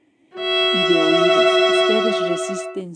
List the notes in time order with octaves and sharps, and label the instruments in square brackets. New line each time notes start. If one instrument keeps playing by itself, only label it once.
[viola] F#4 E5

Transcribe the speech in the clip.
y de oídos, ustedes resisten